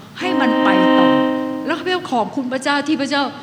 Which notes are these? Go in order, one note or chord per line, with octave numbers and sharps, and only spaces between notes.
C4 D#4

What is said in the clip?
ให้มันไปต่อแล้วข้าพเจ้าขอบคุณพระเจ้าที่พระเจ้า